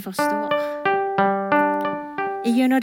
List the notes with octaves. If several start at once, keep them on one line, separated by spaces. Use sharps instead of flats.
D4
D5
G4
G3
D4
D5
G4